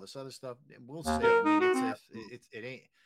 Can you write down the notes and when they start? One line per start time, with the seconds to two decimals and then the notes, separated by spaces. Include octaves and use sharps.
1.06 D#2
1.23 A#4
1.45 D#4
1.60 F#4
1.74 C4